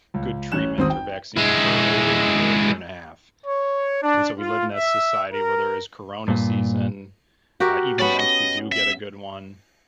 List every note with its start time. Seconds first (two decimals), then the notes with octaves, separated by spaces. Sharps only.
0.14 C#2
0.52 A1 C#4 F#6 E7
0.78 G#1 C4 D#6
0.90 G5
1.37 G#3 E4
3.46 C#5
4.02 D4
4.39 F4
4.74 E5
5.32 A#4
6.28 G2 A#2
7.60 F#4 G4 A#4
7.99 B3 C#4 D5 B5
8.20 D#5
8.72 E5